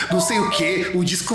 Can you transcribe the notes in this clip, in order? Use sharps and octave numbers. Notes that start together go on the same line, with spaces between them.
E5
B5
A#5
D6
D5